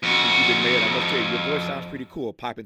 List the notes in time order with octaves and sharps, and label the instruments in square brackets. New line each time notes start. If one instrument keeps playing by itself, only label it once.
[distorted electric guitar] F2 F#4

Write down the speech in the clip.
since you've been mayor, and I must tell you, your voice sounds pretty cool popping